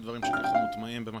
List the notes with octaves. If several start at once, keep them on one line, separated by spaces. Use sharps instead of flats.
G5
F6
G5
F5